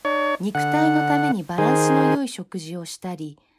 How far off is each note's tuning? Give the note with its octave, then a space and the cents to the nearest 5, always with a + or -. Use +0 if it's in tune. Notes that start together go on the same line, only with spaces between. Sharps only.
D4 +45 C#5 +30
D3 +0 F#5 -5
D#3 +0 G#4 +0 C5 +0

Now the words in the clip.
肉体のためにバランスの良い食事をしたり、